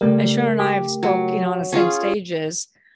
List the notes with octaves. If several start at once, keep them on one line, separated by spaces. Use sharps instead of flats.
C#3 G3 A3 A#4
G4
F#3
C#4 F4 G#4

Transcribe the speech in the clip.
And Sharon and I have spoke, you know, on the same stages.